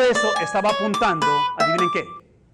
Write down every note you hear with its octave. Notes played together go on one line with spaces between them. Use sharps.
D5
G#5
C#5
D6
B4
E5
D6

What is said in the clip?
eso estaba apuntando, adivinen qué,